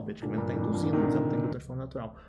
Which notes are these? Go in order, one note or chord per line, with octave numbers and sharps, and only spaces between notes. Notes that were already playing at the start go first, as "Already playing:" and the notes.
A#2 D3
G2 A#2
F2 A2
G2 A#2
G2 A#2
A#2 D3
C3 D#3
A#2 D3